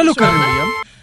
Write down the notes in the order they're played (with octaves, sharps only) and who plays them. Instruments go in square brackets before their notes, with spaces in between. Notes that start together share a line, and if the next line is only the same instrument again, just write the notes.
[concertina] A4 [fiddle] C6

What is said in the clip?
Però el que riuríem.